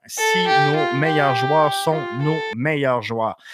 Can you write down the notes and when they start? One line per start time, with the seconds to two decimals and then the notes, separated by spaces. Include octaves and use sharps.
0.18 A4
0.47 G4
0.76 F4
1.05 G4
1.93 F4
2.22 A4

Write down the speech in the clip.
si nos meilleurs joueurs sont nos meilleurs joueurs.